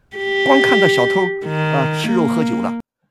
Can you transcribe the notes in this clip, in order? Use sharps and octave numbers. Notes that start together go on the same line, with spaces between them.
G4
D#3
A#3